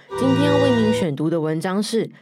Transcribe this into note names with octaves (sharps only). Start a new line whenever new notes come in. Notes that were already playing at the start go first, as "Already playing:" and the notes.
D#2 A2 E3 G4 B4 A#5